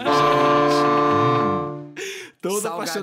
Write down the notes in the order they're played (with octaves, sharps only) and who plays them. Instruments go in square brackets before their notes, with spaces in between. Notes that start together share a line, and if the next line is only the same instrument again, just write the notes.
[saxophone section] D3 D4 F4